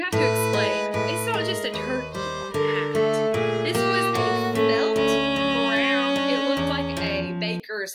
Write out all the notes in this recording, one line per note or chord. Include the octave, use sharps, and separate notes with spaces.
A2 B4
G#3
A2 B4
G#3 A#4
D#2 B4
G3 C5
D3 A#4
A3 A4
A#2 G#4
A#3 G4
A2 F#4
A3 C#4
D2 C#4
F#3
F#3
D4
E2
F3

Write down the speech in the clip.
have to explain. It's not just a turkey on hat. This was a felt brown. It looked like a baker's